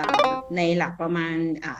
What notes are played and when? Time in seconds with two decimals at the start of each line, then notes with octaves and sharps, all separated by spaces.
0.04 G#3
0.09 C#4
0.14 G#4
0.19 D5
0.24 C4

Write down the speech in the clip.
ในหลักประมาณ